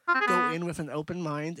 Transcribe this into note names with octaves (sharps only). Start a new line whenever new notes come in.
F4
C4
G#4
B3